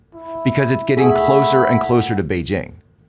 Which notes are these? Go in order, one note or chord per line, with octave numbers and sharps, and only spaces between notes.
E4
A3 E4 G#4 F#5 B5